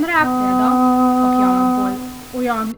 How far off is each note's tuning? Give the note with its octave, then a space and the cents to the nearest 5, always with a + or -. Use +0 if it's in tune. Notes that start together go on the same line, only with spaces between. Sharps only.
B3 +40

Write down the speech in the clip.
rá példa, aki alapból olyan